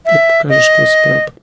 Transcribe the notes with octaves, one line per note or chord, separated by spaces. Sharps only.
E5
D#5